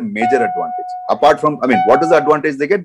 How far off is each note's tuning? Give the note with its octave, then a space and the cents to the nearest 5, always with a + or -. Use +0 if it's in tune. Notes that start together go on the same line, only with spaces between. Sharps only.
F#5 -25
F#5 +20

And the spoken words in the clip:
major advantage. Apart from, I mean, what is the advantage they get?